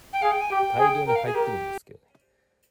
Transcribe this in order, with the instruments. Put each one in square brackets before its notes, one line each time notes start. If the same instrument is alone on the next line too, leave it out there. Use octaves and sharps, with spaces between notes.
[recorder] G5
[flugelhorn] G#4 [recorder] F5
[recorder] G5
G#5
[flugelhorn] G4 [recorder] G5
[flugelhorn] G#4
[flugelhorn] A#4 [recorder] G5
[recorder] F5
G#4
[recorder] G4 [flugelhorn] A#4